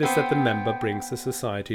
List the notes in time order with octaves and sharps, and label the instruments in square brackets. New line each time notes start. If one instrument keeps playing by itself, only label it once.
[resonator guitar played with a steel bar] B3 C4 C5 [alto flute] G5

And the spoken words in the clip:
is that the member brings the society